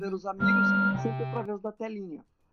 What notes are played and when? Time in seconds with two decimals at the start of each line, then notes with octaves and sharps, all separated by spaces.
0.40 D3 G3 G#3 F6
0.94 C3 G5